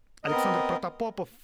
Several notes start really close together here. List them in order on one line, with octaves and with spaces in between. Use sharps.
D#5 A#4 B3 C4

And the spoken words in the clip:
Александр Протопопов